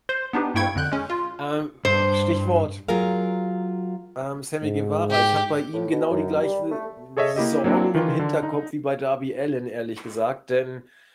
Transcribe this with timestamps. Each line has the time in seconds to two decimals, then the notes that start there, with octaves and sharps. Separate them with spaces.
0.09 C5 C6
0.33 B3 D4 D#4 G4 B4
0.54 G2 A#3 E4 G5 C#6 G#6
0.76 F2 D3 F#6 G6
0.92 G#3 C#4
1.10 F4
1.85 G2 C5
2.88 F#3 F4 G#4 A#4 F5
4.62 G#2
5.10 G4
5.74 A2
5.92 B2
6.10 F#2
6.43 G3
6.71 A3
7.17 G#4 A4 C#5 D#5 E5
7.36 A#3 E4 G4 D#5
7.64 F#3 A#3 C4 D4 E4
7.95 D#3 E3 F4
8.19 D3
8.43 D#4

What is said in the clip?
Ja. Ähm, Stichwort ähm, Sammy Guevara. Ich habe bei ihm genau die gleichen Sorgen im Hinterkopf wie bei Darby Allen, ehrlich gesagt, denn